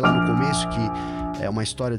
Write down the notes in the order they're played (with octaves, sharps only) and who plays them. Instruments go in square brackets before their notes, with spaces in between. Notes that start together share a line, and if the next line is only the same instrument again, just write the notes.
[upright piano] A#1 D6 F6 F7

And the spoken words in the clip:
lá no começo que é uma história